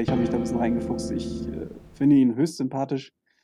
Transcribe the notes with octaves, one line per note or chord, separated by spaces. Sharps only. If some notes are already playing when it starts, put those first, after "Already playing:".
D#2 E3 F3 A3 C4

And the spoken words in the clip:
Ich habe mich da ein bisschen reingefuchst. Ich äh, finde ihn höchst sympathisch